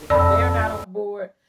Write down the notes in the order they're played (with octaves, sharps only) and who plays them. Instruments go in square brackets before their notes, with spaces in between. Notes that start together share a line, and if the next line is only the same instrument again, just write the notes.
[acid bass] F2 [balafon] D5 A5 B5 [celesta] E6